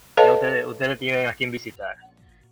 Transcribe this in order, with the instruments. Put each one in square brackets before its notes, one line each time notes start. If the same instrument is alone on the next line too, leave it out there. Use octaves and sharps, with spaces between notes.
[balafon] A4 B4 C#5 D#5 F5 A5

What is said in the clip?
ya ustedes, ustedes tienen a quien visitar.